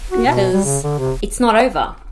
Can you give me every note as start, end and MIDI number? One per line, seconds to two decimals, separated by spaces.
0.11 0.23 66
0.27 0.48 47
0.53 0.65 55
0.65 0.78 49
0.84 0.93 50
0.98 1.11 48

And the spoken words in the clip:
Mm. Yeah. because it's not over.